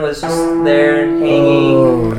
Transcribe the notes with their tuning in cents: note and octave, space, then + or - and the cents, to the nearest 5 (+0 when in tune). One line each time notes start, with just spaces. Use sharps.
E3 +25